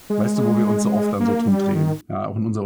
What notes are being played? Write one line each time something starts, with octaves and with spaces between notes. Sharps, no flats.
G#3
A#3
G3
D#3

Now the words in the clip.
Weißt du, wo wir uns so oft dann so drum drehen, ja, auch in unserer